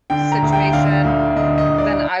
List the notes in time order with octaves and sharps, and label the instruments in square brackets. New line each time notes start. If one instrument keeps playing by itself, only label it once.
[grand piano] D3 G5
A#5
D2
G5
D3 F5
D2
D3 D#5
D#5
D2
D5